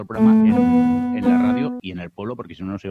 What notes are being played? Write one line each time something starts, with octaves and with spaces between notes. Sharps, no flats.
A3
B3
B3